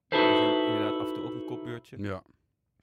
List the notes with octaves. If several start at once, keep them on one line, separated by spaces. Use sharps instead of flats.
D#4 E4 F#4 A4 B4 C5